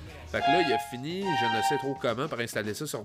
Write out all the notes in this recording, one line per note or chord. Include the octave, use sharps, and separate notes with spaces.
F5 G#5
G5 A#5